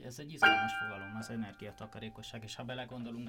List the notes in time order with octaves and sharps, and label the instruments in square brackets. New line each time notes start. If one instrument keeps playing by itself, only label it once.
[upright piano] G5 F6 G6 D7 F7